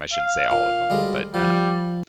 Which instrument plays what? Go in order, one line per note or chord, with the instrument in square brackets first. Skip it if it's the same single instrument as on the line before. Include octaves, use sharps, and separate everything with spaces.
[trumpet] F5
[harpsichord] A#2
D2 G3 G#3
[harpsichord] F3 [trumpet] G3